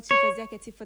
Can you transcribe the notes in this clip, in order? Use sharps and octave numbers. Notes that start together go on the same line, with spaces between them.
C#5